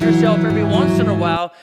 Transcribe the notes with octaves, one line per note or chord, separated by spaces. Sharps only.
E3 F#3 E4
F#3
G#2
F#3
G#2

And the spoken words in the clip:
yourself every once in a while